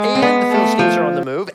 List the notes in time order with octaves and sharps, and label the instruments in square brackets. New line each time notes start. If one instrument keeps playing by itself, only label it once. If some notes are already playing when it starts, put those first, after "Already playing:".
Already playing: [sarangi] G#3
[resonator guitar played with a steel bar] C4
B3
[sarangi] A3
[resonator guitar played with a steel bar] F3